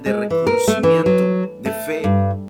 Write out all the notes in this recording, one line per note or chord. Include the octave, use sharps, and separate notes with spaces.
G#3
E3
A#4
A3
E3
F#3
A3
G2